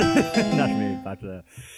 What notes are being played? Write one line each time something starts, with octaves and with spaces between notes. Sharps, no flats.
E4 E5 G5
E3
G#3 F5 G#5
C4